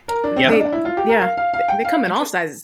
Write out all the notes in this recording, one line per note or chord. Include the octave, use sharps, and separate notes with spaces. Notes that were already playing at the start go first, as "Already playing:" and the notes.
A#4
D4
C4
D4
D4
E4
F4
G4
A#4
F5
F5
F5
G5
F5